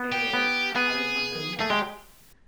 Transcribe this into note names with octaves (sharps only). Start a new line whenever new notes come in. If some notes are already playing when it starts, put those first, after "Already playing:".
Already playing: B3
G4
B3
B3 G#4
A3 G#4
G#3 G4